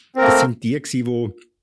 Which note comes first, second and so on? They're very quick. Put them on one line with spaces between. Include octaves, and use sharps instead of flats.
C4 A#4 A#3 A3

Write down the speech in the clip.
Das sind die die